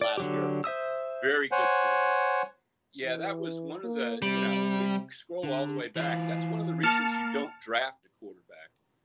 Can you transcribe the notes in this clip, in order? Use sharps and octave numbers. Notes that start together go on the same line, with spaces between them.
D5
D3 F#3 G4
C5 E5 D#6 E6
C5 C#5 F#5 G#5
E3
A#3
C3 G3
D3
E3 F4
A#3 A5 F6 C#7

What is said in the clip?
last year? Very good point. Yeah, that was one of the, you know, if we scroll all the way back, that's one of the reasons you don't draft a quarterback